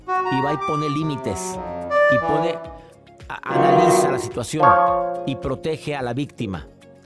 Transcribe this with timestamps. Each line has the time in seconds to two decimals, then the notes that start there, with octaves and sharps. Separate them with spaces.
0.08 F#4
0.25 A#5
0.46 G4
0.61 D6
1.00 C3
1.25 F#3
1.53 F2
1.90 D5
2.21 E3
3.49 B1 D#3 F#3 F4 G4
4.60 F3 C#5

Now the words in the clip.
y va y pone límites y pone, analiza la situación y protege a la víctima.